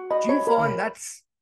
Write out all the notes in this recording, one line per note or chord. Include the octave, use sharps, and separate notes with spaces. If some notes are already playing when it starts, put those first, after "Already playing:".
Already playing: F#4
D#5 B5
C#5 B5
A#4 B5
B5